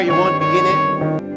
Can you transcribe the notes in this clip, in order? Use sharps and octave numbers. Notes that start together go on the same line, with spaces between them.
D#3 C#5
D#3 C#5
D#3
D#3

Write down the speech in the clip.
you won't begin it.